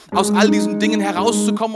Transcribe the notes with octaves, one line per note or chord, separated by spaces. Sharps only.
G#3
D#4
D#4
G#3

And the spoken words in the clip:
aus all diesen Dingen herauszukommen